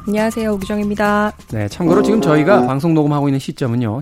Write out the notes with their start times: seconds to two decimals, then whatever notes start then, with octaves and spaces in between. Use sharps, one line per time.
1.85 C2
2.20 C#3
2.49 B2